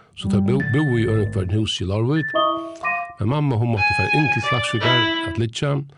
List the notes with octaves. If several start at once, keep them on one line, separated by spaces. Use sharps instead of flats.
G3
D3 A6
G#1 A2
A6
E4 D#5 E5 C#6 D#6 G7
E5
F5 C6 D6 A#6 D#7
G#5
D5
E4